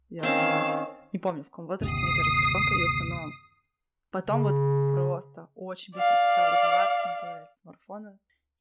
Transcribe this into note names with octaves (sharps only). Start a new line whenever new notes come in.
D#3 C4 C#4 F5 E6
G1 D#2 C3 D#6 C7
C#3
D5 F5